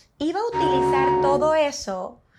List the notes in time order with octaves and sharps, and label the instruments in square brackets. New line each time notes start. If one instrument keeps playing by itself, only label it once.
[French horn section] D2 C#3 F#4 [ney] A#5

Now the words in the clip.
iba a utilizar todo eso,